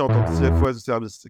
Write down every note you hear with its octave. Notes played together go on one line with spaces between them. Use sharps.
A2
E2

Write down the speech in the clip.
en tant que CFO as a service.